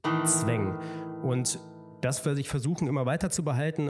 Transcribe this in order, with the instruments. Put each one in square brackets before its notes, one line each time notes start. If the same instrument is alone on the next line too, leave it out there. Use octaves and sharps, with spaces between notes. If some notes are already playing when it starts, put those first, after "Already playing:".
[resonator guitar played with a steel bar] A2 D#3 E3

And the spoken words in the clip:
zwängen. Und das werde ich versuchen, immer weiter zu behalten.